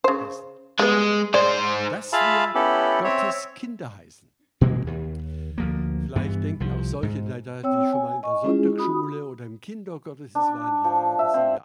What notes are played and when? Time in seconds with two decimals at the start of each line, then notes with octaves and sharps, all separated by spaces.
0.04 C#3 C5
0.79 G3 G#3 B3
1.34 G#2 G#4 C5 D5
2.13 F4 G#4 E5 F5 A5 B5
2.55 B3 C#4 E4 G4 A4
3.04 C4 C#5 E5
4.61 B2 E3 G#3 A#3
4.87 D#2
5.58 D2 F3 A#3
6.15 G2 E3 B3
6.60 C2 F3
7.03 G#2
7.63 C4 C#5 G5 E6
7.93 G#5
8.23 D#5 C#6
8.44 G#3 C#4 E4 F4 G#4
8.78 F#4 B5 D#6
10.35 D4
10.84 F3
11.19 E5
11.34 C4